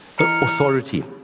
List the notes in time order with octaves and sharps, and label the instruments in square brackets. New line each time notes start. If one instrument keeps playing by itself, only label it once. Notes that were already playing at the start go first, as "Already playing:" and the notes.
[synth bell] E3 E4 D#5 [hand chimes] A#5 [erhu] F6 [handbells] C#7